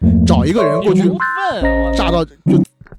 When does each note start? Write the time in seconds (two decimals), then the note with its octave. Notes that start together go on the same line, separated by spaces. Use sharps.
0.02 E2 G2 F3 A3 A#3
0.58 A4 C#5 D5 E5 C6 C#6
0.88 E3 F#3 G3 F#4
1.20 C6 E6 F#6 G6 A6
1.61 A1 C#4 C5 D#5 A#5 A#6
2.46 D3 D#3 F#3 C4 D4 E4